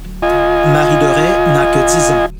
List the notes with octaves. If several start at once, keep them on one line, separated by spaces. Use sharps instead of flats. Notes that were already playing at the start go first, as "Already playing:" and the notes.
F4 D#5 G#5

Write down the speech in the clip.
Marie de Rais n'a que 10 ans